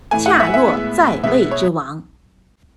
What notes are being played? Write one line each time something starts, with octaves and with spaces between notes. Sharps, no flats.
A2 E3 A3 G#5
F#5
E5
E5
A2 G#3 B3
B2 G#3 B3 E5
C#5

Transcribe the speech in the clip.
：“恰若在位之王。”